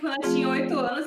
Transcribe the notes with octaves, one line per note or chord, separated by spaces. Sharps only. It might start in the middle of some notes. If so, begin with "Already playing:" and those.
F3 A3 C4 F4 G#4